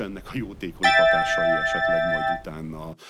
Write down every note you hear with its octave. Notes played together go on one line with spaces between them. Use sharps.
E5 G5 A6